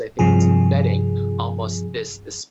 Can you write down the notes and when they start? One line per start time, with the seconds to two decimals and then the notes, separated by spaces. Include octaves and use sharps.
0.19 G2 C3 F3 G#4